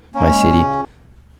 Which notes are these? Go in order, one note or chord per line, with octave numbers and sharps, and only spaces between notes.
A#3 C#4
G#3
A#2
C#3